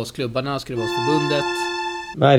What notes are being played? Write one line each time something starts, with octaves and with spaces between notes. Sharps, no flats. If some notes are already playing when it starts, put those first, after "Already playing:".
F4 A5